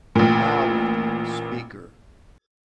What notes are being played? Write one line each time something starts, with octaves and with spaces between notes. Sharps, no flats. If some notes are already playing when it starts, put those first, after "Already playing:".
A1 A#2